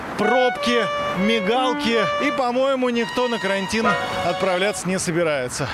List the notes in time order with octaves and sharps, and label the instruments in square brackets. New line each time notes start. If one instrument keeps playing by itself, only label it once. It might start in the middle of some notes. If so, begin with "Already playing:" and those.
[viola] F#5
D5
C#5
D4
D5
[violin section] A#5 B5
[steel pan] B4 D#5 F5 [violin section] C#5 F#5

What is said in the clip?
пробки, мигалки. И, по-моему, никто на карантин отправляться не собирается.